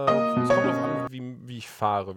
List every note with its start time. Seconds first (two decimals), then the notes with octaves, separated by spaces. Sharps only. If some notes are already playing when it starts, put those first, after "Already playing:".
0.07 A#3 D#5 D#6
0.36 B2
0.50 C#5 C#6
0.64 C#4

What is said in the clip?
es kommt darauf an, wie, wie ich fahre.